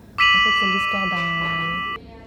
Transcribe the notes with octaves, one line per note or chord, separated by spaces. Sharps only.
D6 E6 B6 D#7 F7 F#7